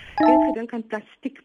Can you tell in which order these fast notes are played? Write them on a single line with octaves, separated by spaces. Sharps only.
G#5 D#4 E5 A5